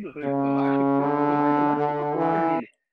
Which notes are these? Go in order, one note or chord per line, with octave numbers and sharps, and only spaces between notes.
C#3
D3
D3
E3